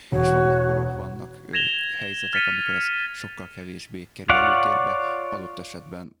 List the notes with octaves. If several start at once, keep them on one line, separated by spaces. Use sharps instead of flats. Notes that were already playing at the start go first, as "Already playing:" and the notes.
E1 F#4 C#5
G#6 A#6 E7 F7 G7
F6 A6 B6 C#7 D#7
F4 C#5 D5 F5 F#5